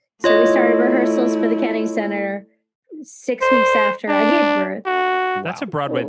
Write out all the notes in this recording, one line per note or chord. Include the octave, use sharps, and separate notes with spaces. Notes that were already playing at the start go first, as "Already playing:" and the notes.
A3 E4 F4 C#5 D#5
C5
D4
F#4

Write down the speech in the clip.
So we started rehearsals for the Kennedy Center six weeks after I gave birth. That's a Broadway Cool.